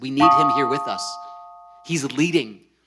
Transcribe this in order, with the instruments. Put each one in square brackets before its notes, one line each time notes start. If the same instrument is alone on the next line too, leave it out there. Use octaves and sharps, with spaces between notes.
[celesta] F5 A5 C#6 D#6